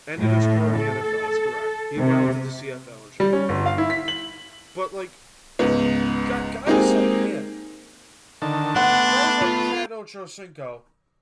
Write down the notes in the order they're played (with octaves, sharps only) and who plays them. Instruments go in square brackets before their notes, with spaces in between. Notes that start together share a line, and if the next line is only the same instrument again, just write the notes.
[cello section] A2
A4
C3
[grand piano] G3
C#4
G1
F5
E4
B6
F#7
[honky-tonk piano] C#2 G#2 B3
G#3 A#3 C4 D#4 G4 G#4
[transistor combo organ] D3 D#3 A5
[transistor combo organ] A3 B3 [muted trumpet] D4 [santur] F#5 [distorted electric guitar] C6
[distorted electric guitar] F4